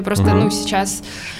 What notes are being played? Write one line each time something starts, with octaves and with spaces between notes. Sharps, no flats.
G#3 D4 G#4